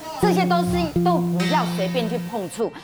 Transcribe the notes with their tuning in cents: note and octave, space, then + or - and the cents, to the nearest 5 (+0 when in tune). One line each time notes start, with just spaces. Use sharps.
F3 +30
F3 -10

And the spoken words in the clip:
这些都是都不要随便去碰触。